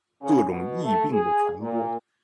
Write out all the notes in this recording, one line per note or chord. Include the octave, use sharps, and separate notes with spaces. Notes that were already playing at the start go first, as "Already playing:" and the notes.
C#3
B2
A3
G#4
A#2